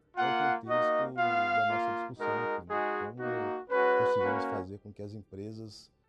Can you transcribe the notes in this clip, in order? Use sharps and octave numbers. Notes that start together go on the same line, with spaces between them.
A#3 F4 F#5
A#3 D#4 F#4 D#5
B3 F4 F5
A#3 F4
G#3 D#4 F#4 A#4
G#3 D#4 F#4 G#4
A#3 D#4 F#4
G#3 C#4 F#4 B4
A#3 C#4 F#4